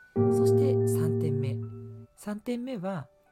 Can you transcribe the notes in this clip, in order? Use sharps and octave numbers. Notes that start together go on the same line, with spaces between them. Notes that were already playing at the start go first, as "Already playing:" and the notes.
A2 A#3 G4